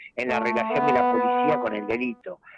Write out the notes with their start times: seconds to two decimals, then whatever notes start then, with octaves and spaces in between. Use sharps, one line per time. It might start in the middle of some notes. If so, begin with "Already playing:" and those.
0.29 A3
0.70 B3
1.13 B3